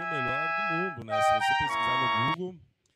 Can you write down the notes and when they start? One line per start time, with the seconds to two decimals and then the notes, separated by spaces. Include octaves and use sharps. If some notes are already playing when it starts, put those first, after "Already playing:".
Already playing: E5 G#5
1.09 D#5 G5
1.38 G5 A#5
1.67 A#3 C#4 E4 A#5 C#6